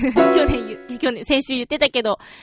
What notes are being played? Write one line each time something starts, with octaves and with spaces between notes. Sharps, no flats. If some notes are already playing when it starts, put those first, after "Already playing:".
C#4 F4 F#4 B4 C#5 E5